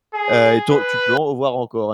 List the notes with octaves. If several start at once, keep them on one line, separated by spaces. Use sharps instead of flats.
G#4
B4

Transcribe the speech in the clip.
Euh, et toi, tu peux en voir encore.